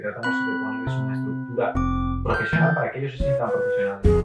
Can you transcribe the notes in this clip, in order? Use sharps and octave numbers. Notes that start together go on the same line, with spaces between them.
C4 B5 F#6
C3
F1 C4 D6
F6 G6
D#3 E3 G6 A6
E4 C#5
B4
F1 F2 G#4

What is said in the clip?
tratamos de poner es una estructura profesional para que ellos se sientan profesionales, ¿no?